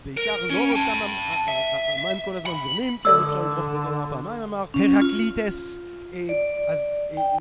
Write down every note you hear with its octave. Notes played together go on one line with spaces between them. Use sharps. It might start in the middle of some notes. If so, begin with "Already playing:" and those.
A#4
C#4
G5 A5
E5
B5
D3 A4 D5 E6
C#4
F4
D5
G5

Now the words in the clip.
בעיקר לא אותם המים כל הזמן זורמים, כן? אי אפשר לדרוך באותו נהר פעמיים, אמר הרקליטס. אה, אז אה,